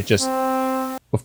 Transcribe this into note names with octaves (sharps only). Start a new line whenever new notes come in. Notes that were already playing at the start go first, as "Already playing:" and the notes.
C4